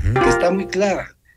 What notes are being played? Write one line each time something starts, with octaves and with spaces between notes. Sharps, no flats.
G4
F4
A#4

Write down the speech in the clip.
que está muy clara.